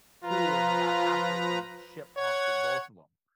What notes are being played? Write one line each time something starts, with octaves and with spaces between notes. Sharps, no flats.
F3 F4 B4 A#5
C#5 F#5 G#6